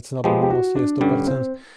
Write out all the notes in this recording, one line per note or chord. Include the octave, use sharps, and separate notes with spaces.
F3 G#3 B3 G4
G4
F#4
D4
G2 D3 G3 C#4
C4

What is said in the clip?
alebo v minulosti je 100%